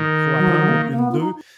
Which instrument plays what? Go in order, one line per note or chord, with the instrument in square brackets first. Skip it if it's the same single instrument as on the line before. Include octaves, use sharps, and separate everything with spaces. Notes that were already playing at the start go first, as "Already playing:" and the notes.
Already playing: [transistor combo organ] D#3
[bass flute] F#3
F3
F#3
A#3
A#3
B3
F4
D#4